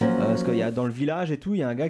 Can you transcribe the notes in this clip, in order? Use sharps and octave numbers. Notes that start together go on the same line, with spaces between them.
F3 F#3 A#3 C#4 F#4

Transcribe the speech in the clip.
Euh, parce qu'il y a dans le village et tout, il y a un gars